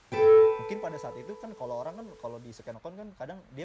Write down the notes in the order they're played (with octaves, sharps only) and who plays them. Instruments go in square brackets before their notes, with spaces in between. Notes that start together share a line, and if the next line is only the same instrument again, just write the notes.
[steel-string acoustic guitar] A4 B4 G5